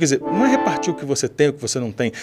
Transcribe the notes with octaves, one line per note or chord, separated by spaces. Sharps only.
C4 D4 E4 A4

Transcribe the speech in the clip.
Quer dizer, não é repartir o que você tem, o que você não tem.